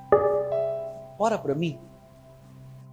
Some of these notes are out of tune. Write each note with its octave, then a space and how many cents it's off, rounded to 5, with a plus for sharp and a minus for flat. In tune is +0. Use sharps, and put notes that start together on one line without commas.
G#4 +0 D5 +0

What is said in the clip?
Ora para mim.